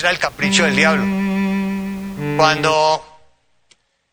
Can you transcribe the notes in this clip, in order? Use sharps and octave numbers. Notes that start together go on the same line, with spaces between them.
G3
D3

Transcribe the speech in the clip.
era el capricho del diablo. Cuando